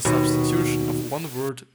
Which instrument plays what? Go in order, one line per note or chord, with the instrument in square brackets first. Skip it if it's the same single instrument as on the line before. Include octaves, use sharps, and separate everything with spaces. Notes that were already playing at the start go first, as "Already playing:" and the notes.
[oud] D#2 B2